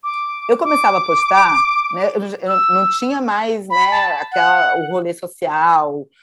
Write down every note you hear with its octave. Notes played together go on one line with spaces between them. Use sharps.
D6
D6
E6
B5
A5
F#5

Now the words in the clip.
eu começava a postar, né, eu, eu não tinha mais né, aquela, o rolê social,